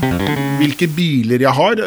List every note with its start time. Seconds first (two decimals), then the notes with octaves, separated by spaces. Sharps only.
0.03 C3
0.11 F2
0.19 G2
0.28 D3
0.36 C#3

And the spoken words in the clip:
hvilke biler jeg har.